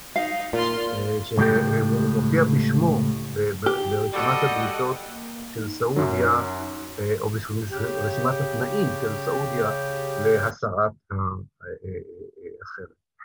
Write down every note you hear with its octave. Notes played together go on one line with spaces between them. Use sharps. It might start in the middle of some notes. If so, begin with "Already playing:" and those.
D#4 F5
A#2 F4 C6
C#2 A2 G#3 G4 G5
G4
G3 F#4 A4 D#5
A#3
D#4
F#2 F#3
C#3 G4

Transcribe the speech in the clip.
אה, שהוא מופיע בשמו ברשימת הדרישות של סעודיה, אה, או ברשימת התנאים של סעודיה להסרת החרב.